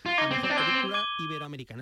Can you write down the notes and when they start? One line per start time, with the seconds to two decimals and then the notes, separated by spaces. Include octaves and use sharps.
0.06 F4
0.18 D#4 D6 G#6 D#7 G7
0.31 C4
0.43 C4
0.50 D4
0.56 C4 D6 G#6 D#7 G7
0.94 D6 G#6 D#7 G7